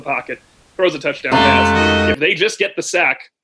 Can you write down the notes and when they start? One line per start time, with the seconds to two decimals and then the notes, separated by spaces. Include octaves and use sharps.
1.32 F2 C3 G#3 A3 C#4 F4 D5 F#6
1.73 D#3 F#4 D#5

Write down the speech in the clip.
pocket, throws a touchdown pass. If they just get the sack